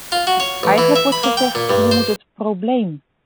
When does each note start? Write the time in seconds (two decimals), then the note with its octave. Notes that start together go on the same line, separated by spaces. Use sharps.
0.12 F4
0.27 F#4
0.40 C#5
0.63 A1
0.78 E3
0.96 E5
1.12 B5
1.23 A#3
1.37 G5
1.55 A#2
1.69 G2
1.91 C5